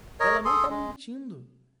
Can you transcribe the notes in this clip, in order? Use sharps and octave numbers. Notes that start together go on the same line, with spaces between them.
A#4 C#5 D#5
G#4 A4 C6 D#6
G#3